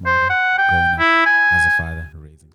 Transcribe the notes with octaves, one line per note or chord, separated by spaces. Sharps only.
C5
F#5
G5
E4
G#5